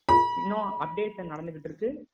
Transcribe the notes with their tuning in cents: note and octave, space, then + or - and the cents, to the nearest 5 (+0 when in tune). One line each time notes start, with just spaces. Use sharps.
B5 -35